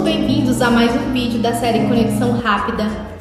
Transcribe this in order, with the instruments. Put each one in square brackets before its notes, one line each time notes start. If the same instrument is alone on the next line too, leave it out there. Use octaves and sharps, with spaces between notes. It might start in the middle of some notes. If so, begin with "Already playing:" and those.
Already playing: [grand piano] D#3 G#3 C#4 F#4 C#5
[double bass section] A#2
C3
A#2
[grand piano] C#3 G#3 C#4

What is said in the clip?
bem-vindos a mais um vídeo da série Conexão Rápida